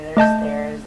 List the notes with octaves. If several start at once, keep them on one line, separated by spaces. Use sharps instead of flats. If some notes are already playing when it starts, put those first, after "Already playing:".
A3 D#5 A5 G6